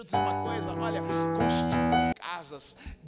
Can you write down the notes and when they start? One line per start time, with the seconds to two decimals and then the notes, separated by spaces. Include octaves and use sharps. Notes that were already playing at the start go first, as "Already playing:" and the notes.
0.13 G2 F#5 G#5
0.45 E3
0.76 E3
1.09 E3
1.40 E2
1.72 E2
1.92 F#5